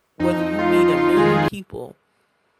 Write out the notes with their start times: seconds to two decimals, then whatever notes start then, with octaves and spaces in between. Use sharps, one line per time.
0.20 F2 D#4
0.39 F2
0.58 F2 F4
0.78 F2
0.97 F2 F4
1.17 D#3 G#3 G#4